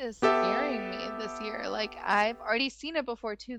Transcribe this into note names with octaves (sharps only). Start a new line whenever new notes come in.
B3 G4 A4 E5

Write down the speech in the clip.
is scaring me this year. Like I've already seen it before too.